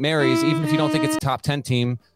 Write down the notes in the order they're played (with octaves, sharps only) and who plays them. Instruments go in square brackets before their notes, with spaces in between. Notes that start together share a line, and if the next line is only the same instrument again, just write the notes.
[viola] E4
D#4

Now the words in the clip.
Mary's, even if you don't think it's a top 10 team,